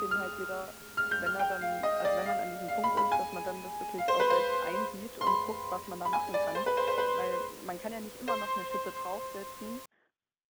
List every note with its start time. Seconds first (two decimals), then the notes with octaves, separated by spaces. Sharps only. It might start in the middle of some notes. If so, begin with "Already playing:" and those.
Already playing: D#6
0.11 F6
0.97 F6
1.11 G6
1.26 F6
1.39 G5
1.61 F5
1.83 D#5
2.05 D5
2.26 F5
2.68 F5
2.84 B5
2.97 B5
3.12 G#5
3.98 F5
4.08 C5
4.20 B4
4.30 C5
5.21 C6
5.27 B5
6.05 B5
6.13 G#5
6.34 D5
6.55 C5
6.66 B4
6.77 C5
6.87 C5
6.98 B4
8.28 C5